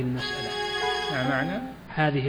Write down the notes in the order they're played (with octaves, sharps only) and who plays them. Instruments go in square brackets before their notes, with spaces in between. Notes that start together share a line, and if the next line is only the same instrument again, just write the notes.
[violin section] F#4 G#4 G#6
[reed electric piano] A4 F#5 B5
C4 G5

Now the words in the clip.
المسألة؟ ما معنى؟ هذه